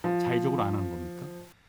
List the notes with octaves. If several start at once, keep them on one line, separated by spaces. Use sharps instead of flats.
F3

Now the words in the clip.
자의적으로 안 하는 겁니까?